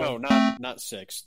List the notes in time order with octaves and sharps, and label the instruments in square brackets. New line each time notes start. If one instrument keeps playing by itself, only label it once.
[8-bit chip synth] A3 C4